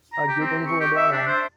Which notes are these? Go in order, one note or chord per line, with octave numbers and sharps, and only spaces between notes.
A#5
G4
C4
C#6
G4
E5
D4
C5